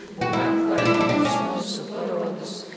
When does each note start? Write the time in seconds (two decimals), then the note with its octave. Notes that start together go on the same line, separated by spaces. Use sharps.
0.21 F#4
0.33 E4
0.78 D4
0.85 E4
0.94 D4
1.01 E4
1.09 D4
1.25 C#4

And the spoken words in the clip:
un atlaid mums mūsu parodus,